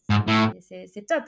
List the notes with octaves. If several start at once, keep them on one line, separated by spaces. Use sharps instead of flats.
G#2
A2